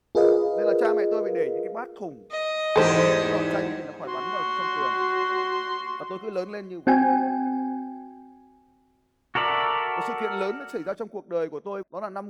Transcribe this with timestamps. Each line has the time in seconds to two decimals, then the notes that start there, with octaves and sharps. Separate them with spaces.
0.15 F4 G#4 A#4 B4 D#5 F5
2.31 D#5
2.76 E2 G#2 G4 A4 C5
4.08 F#4 C6
6.87 C4 F#4 G5 G#5
9.35 F#4 A4 A#4 D5 E5